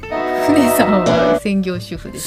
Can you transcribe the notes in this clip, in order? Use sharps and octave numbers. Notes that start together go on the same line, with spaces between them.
B3 D#4 F#4 D#5 E5
B3 C#4 D4